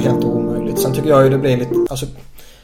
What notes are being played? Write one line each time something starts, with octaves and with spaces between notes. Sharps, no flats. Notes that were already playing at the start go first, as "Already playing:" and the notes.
Already playing: A2 F3 A#3 D4
G4
G4
F4